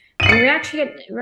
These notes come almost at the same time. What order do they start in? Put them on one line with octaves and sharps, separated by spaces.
D#7 F#7 C7 C#7 A6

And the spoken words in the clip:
And reaction,